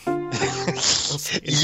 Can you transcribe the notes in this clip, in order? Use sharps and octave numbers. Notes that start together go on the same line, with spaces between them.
D3 F4
F1 G4